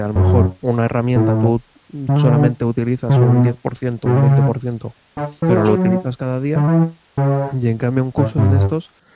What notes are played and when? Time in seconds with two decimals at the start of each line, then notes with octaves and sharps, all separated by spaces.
0.15 F#2
1.16 A2
2.09 C#3
2.16 D3
3.09 C#3
3.16 B2
4.06 B2
4.17 C#3
5.17 D3
5.42 E3
5.50 F#3
5.57 E3
5.67 F#3
6.56 D3
6.68 E3
7.18 C#3
8.18 A2
8.38 A2
8.43 G2